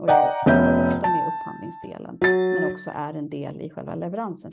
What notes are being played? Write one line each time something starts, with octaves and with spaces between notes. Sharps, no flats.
D5 D#5 F#5 G5 A#5
F1 B3 C#4 E5 G6
A5
F#3 A6